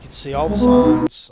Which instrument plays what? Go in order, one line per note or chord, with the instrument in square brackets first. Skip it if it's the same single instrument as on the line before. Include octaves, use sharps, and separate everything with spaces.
[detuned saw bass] C2
[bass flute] G#3
B3
[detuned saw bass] D2
[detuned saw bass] B2 [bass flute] D#4